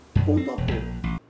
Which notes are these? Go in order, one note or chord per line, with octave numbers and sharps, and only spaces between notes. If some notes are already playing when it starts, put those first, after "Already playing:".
F#2
C4
E1
A#1
A1